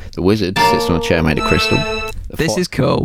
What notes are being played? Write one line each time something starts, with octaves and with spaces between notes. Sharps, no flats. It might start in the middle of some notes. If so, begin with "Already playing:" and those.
A#3 A5
A3 E6